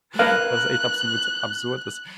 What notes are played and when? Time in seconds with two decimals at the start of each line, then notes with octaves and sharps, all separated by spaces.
0.19 A#4 B4 F5 F#6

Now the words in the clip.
was echt absolut absurd ist.